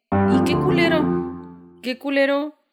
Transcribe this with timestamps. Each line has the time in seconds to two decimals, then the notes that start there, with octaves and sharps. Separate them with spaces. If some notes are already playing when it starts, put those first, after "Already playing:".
0.12 G2 G3
0.25 G3
0.32 F2 F3
0.43 F3
0.53 D2 D3
0.68 F2 F3
0.84 F2 F3
1.00 F2 F3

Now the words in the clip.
Y qué culero. Qué culero